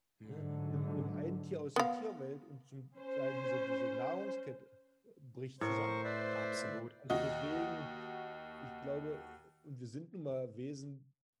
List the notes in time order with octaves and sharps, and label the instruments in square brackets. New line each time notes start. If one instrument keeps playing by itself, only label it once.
[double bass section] G#2 D3 F#3
[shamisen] B3 F5
[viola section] C#4 C5
[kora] A2 [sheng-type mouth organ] A#4 C#6 [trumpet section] C5
[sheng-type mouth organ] B4 D5 E5
[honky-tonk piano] D#2 F#4 D#5